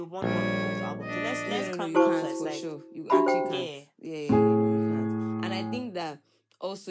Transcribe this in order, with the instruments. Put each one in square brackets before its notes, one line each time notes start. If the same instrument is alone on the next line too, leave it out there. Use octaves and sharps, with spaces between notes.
[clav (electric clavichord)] A#1 [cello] G3 C#5
[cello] D4 D#5
[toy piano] E4 F#4 C5 A5 C#6
D4 F#4 G4 E5 A#5 B5
C5 G5
[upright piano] A2 G#4